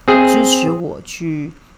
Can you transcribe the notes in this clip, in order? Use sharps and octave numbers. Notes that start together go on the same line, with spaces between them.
C4 G#4